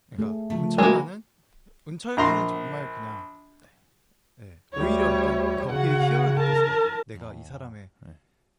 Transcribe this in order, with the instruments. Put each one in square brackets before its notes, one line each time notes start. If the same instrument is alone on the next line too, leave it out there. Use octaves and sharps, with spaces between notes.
[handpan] A3 G#4
[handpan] C#3 F3 B3 [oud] A3
[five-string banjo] G#3 A#3 [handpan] F#4 B4
[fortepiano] A#1 A#5 C6
[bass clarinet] D2 [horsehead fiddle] G3 C#5
[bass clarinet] C#3 [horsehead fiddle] F#4 F#5
[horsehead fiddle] A#4 A5